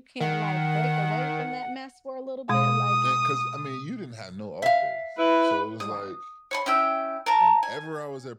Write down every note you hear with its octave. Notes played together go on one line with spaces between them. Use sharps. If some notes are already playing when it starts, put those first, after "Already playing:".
D#3 F#5
B2 G#3 D#6
E5 F5
E4 B4
D#6
C#5 B5 C6
C#4 E4 G5 E6
A#4 A5 A#5
G#5